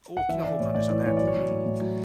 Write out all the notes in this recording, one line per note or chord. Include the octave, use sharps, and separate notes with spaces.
F#5
E3 E5
E3 D5
A2 C#5
A2 D5
E3 C#5
E3 C#5
F#3 D5
C#5
F#3
A2
A2
F#3